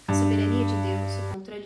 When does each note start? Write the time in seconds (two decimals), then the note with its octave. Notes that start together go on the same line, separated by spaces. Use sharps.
0.08 G2